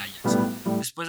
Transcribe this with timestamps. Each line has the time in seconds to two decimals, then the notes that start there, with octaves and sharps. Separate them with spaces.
0.24 B1 A2 G3 B3
0.65 A2 G3